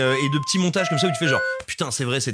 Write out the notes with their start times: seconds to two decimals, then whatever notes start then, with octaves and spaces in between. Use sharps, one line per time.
0.06 C6
0.78 E5 F5
1.25 C5 F#6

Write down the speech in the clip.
euh, et de petits montages comme ça où tu fais genre, putain, c'est vrai, c'est